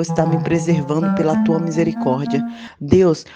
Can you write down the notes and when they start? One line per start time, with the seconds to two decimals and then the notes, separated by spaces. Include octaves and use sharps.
0.08 E3
0.24 E3
0.30 D3
0.49 E3
0.70 F3
1.02 G3
1.32 A3
1.53 G3
1.74 A3
1.95 A#3
2.25 A#3